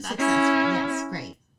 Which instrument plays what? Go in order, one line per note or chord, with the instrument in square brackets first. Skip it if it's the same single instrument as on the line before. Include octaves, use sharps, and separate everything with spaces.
[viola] C#4 E4